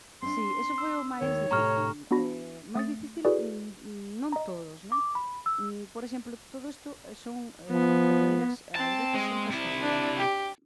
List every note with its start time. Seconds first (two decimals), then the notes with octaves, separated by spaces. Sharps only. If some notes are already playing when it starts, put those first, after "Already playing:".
0.22 C4 D4 C6
0.78 E6
1.21 D#2 D#3 C#5
1.51 A2 C3 A#5 C#6 F6
2.11 B3 D4 F#4 B5 A#6
2.75 A3 D#6 A6
3.25 E4 F#4 G#4 A4 B4 D5
4.32 D#5 A#5
4.92 D6
5.15 B5
5.46 E6
7.70 F3 B3
8.76 C4 A5
9.14 G#3
9.50 C3 E4
9.82 D4
10.17 G4